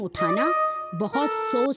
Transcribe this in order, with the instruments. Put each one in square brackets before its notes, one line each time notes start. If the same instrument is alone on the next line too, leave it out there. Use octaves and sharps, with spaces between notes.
[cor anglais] D#5
D5
D#5
A#4
A4